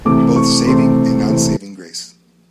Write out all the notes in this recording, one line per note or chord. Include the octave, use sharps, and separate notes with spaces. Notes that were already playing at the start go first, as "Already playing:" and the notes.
C3 E3 A3 C4 D6
C#6
C3 E3 A3 C4 C6
C3 E3 A3 C4